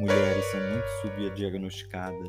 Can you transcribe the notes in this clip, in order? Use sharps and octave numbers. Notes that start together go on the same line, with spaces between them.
A#4 B4 C#5 D5